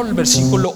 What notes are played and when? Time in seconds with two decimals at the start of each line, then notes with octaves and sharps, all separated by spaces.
0.11 B3
0.34 C3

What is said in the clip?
el versículo